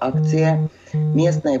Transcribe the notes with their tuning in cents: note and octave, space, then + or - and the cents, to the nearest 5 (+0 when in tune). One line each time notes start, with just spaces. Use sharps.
D#3 -10
D#3 -30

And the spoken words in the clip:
akcie miestnej